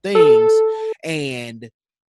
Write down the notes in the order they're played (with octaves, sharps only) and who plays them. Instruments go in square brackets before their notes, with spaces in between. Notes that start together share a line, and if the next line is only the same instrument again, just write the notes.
[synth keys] A4